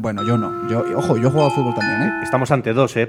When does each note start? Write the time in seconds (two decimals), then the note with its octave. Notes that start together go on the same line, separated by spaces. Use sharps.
0.18 F4 E6
1.38 G#5 A5 G7
1.81 E4 F#6 A6 D#7